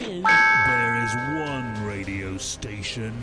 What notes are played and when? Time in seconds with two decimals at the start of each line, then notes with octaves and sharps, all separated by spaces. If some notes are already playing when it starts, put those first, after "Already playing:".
0.25 A5 E6 G6 G#6 C#7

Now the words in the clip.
you. there is one radio station